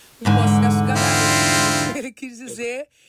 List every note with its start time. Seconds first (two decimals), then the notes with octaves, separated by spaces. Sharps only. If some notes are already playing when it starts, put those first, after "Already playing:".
0.25 E2 G#2 D3
0.96 C4 E4 F4